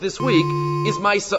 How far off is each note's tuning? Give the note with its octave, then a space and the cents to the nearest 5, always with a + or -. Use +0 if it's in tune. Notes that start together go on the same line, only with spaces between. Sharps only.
D3 +0 F4 -5 C6 +0